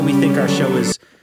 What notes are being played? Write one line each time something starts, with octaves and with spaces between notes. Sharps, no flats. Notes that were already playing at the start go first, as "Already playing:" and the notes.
Already playing: C#3 G3 C#4 G4
D3 F#3 B3 D4 A4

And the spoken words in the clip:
we think our show is